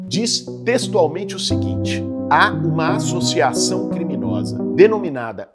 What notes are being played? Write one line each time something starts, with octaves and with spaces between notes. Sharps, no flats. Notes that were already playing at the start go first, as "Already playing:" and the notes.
Already playing: F#3
B2
B2
G3
G3
G2 C4 E4
G3
G2
D#3
B2 B3 D#4
B2
F#3
F#3
A2
G3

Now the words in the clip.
diz textualmente o seguinte: há uma associação criminosa denominada